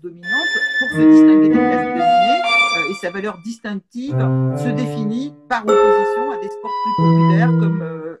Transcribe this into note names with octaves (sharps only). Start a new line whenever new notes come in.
A6
D#3
B3
F5
D6
C3
D3
G#4 C5 A5 E6
B5
E3
A#4